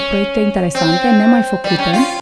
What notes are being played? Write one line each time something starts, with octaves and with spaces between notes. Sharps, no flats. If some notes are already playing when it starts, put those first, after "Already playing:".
Already playing: C#4
C4
G3
C#4
F4